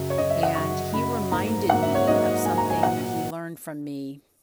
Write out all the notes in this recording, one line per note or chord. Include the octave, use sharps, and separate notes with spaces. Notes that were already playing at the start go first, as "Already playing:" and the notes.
Already playing: F#2 C#3 F#3
C#5
F#2 C#3 F#3 D#5
E5
F#5
F#2 C#3 F#3 C#6
F#2 C#3 F#3 B5
G#2 F#3 A#3 A#5
G#2 F#3 A#3 F#5
E5
C#5
G#2 F#3 A#3 D#5
G#2 F#3 A#3 G#5
A#5
G#5
A#2 F#3 A#3 F#5